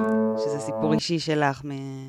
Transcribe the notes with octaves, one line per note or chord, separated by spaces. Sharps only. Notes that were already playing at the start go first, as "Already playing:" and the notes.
Already playing: A2 A3
A2
A3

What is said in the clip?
שזה סיפור אישי שלך,